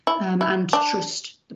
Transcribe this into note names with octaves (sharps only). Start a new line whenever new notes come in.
E4
E4
D4